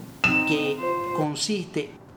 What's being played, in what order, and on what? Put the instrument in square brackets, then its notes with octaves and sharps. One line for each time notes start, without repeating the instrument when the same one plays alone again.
[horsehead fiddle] C4 D#4 [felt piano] E7
[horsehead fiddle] F4 C5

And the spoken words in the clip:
que consiste